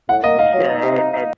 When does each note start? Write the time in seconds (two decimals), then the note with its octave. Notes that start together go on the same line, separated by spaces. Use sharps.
0.09 A2 F#5
0.23 A#3 D#5
0.39 D#4 F5
0.54 F#3
0.69 D#4
0.82 C3
0.98 D#4
1.12 D#4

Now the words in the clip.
I'm sorry, I, I